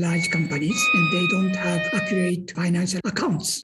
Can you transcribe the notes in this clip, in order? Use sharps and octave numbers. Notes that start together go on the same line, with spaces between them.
C#7
D#6
D#5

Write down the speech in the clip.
large companies and they don't have accurate financial accounts.